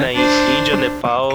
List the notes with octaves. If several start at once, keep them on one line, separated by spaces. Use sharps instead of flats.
D4 C5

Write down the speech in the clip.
Na Índia, Nepal.